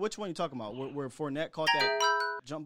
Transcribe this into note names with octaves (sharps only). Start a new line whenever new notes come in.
G5 A#5 G#6 A#6 G7
G#4 E5 G6 D7
B5 E6 G6
F#6